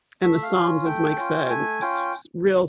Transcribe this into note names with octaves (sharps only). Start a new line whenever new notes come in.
A3 E5
F5
C#4 F4
A3 G5
C#4 F4
A3 G#5
C#4 F4 G5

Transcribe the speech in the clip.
and the psalms as mike said real